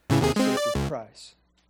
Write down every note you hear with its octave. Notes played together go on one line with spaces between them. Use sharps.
A2 C#3 E3
D#2 C3 G#4
G#3 C4
D5
C#2